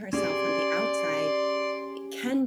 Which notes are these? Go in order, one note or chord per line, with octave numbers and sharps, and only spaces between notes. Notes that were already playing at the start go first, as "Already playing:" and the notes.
C#4 G4 G#4 D5 C6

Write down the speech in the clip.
ourselves on the outside can